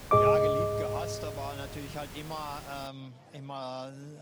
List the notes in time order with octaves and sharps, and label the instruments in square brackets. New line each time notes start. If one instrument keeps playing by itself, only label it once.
[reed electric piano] C2 G#2 G#4 D#5 D6